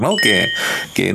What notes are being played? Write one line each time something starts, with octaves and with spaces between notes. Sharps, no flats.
F#7
A#6
G7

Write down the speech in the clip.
¿no? Que, que